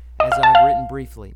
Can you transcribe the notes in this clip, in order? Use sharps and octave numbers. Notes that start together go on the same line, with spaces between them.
D#5
F5
A5
F5